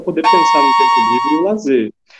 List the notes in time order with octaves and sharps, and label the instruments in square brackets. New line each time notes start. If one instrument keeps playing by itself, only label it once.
[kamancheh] A#5 C#6